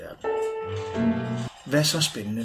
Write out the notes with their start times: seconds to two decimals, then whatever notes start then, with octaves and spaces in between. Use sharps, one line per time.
0.24 A4
0.63 G2
0.94 F#2 B2 A3 A#3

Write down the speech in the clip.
verden? Hvad så spændende?